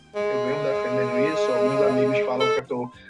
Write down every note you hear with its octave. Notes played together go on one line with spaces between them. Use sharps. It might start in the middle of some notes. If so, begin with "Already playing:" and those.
G#3
A4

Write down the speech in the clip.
Eu venho defendendo isso, alguns amigos falam que eu estou